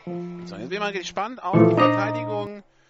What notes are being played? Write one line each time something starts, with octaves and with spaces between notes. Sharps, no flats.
F3
A#2 E3 F3 A3
D4 D#4 C5 D#5 A#5